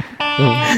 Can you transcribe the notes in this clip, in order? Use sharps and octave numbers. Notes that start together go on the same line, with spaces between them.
D4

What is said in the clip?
うん。